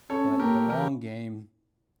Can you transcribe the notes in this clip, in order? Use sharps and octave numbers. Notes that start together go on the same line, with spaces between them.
C#4 A4 C#5
C#4
A#3 G4 A#4
E3 G4 A#4